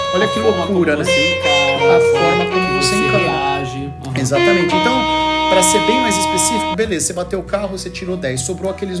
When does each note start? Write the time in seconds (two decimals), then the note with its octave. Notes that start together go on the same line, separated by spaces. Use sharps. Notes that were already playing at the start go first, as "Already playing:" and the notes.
Already playing: C#5
1.06 C5
1.43 C5
1.79 A#4
2.15 G#4
2.52 F#4
4.35 F4
4.70 D#4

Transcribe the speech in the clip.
Olha A que forma loucura, como né? Você encara, A forma como você você encara. reage. Aham. Exatamente. Então, para ser bem mais específico, beleza, você bateu o carro, você tirou 10, sobrou aqueles